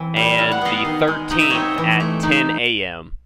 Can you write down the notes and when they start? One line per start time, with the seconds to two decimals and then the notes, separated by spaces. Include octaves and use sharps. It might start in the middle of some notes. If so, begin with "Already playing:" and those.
Already playing: E3 C4
0.16 G3
0.38 E4 F5
0.52 F#5
0.61 B3 D#5 F5
0.85 D#3
1.08 G#3
1.31 D#4 D#5
1.41 E5
1.50 C4 C#5 D#5
1.78 E3
2.00 A3
2.23 D#4